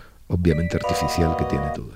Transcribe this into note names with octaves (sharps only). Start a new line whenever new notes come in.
D5 B6
A#3 F#4 B4 D5 D#5 F5 B5